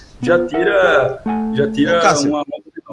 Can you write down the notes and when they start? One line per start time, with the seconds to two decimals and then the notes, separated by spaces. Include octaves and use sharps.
0.23 B3 F4
0.54 A#4 E5 F#5
0.83 G4 G#4 C5 D5 F#5 G5
1.26 A3 F#5 G#5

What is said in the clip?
já tira, já tira uma,